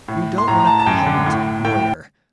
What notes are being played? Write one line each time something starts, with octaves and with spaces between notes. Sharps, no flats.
A2
C6
A2 A#5
A#5
A5
A5
F#2 G5
D3
A2
A2 G5